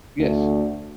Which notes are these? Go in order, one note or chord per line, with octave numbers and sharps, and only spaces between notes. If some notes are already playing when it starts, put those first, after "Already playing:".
D2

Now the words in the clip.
Yes.